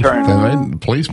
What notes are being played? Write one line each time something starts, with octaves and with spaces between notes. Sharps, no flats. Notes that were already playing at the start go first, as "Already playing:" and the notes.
C#4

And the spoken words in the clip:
turned up. They the police